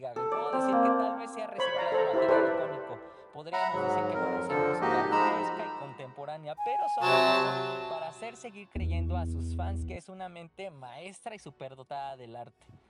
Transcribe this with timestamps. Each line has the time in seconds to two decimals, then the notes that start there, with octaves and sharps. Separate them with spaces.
0.16 A4
0.32 D5
0.53 C4
0.72 A#3
1.58 C5 C#5 B5
1.74 D5 F5 A#5
1.92 A4 C5 A#5
2.14 E4 G4 C5 E5
2.28 E4 G4 A4 B4 C5 D5
3.53 E5 F#5 A#5 B5
3.73 G#2 F#3
4.14 F2 A#4
4.49 D3 F3 A4
4.81 G#2 A#3 D#4 F#4 G4 D#5
5.12 F3 G#3 D#4 A#5 B5 E6
6.58 G#5
7.02 C3 F#3 C5 A5
8.76 E2